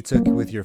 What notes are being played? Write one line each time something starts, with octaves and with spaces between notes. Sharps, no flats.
F#3 A#3
A#3 C#4